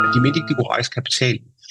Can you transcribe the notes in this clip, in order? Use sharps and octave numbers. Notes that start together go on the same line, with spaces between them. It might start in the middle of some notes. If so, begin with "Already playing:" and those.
Already playing: A2 D#6 F6